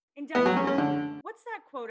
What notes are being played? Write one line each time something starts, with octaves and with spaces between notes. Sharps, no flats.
B3
F#3
C#4
C#4
D3